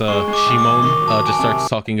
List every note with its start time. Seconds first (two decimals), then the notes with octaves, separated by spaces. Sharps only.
0.08 G#3 C#6
0.28 G#3
0.33 D6
0.46 A2
0.58 D6
0.64 E3
0.82 D#3 C#6
1.01 F#3
1.08 A5
1.20 F#3
1.26 G#5
1.32 A5
1.39 C3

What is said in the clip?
uh, Shimon uh, just starts talking